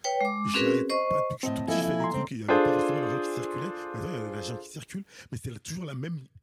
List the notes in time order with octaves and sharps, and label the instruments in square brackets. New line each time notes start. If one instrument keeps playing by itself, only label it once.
[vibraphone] B4 C#5 G5
G#3 D6
C4 C#4 F#4 G#4 A#4 B4
C5 D#5 C#6
[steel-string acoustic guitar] A2 D#5 A5 [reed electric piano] C4
[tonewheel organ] F3 G#5 [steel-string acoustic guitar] A#3 A4 D#5 [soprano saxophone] E4
[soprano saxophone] E4
[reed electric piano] A#5 C6
[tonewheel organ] C#3 [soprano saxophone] C4
[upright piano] D4 F4 G#4 A4 C5